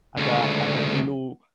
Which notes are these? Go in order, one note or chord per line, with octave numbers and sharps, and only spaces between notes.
D2 C#3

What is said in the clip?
אתה, אתה כאילו...